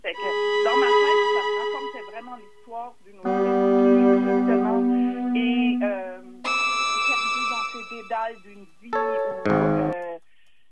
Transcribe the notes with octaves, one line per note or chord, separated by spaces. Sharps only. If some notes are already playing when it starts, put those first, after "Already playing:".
G#4 B5
G3 B3
D6 E6
A4 C#5
G#1 G#2